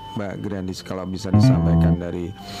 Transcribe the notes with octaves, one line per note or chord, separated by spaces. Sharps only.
G#2
C3
E2